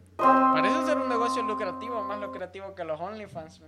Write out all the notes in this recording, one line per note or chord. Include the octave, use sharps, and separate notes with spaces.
C4 C5 D#5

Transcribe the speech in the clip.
Parece ser un negocio lucrativo, más lucrativo que los OnlyFans.